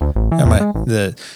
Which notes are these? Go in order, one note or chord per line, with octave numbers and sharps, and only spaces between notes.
D2
A1
E3
E2
G#3
A1